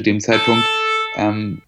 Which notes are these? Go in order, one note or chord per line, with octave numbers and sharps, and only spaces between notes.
A4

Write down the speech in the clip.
dem Zeitpunkt. Ähm,